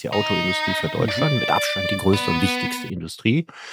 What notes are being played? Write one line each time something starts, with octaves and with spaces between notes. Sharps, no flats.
D#4
D5
B3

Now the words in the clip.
die Autoindustrie für Deutschland, mhm. mit Abstand die größte und wichtigste Industrie.